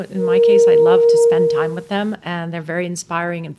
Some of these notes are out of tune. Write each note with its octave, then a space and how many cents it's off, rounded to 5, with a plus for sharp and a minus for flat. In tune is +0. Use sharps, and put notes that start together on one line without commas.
A#4 +5